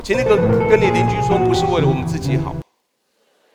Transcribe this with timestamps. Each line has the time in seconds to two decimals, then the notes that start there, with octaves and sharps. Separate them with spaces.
0.14 B1 C5
0.26 A4
0.37 A2 F3 B4
0.49 A#4
0.60 C2 A4
0.84 A#2 F3 G#4
1.07 C2 G#4
1.31 A#2 F3 F#4
1.54 E2 G4
1.78 C#3 E3
2.00 E2
2.25 C#3 E3